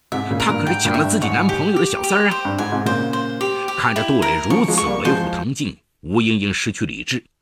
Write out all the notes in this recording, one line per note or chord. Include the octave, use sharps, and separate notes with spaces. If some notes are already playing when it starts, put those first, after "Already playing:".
G#2 C3 E5
A#2 C#3
A#4
G2 A#2
G#2 G5
G2 A#2
E5
G2
G#2 C#5
G4
G4
G4
C5
G2
G#2 G#5
G#2 C3
A#2 C#3 C5
C5
G4
G4
E4
A#4
C#3 F3 C#6
F3 G#3
C#6
G3 A#3
F3 G#3 C5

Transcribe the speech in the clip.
她可是抢了自己男朋友的小三儿啊！看着杜磊如此维护唐静，吴英英失去理智，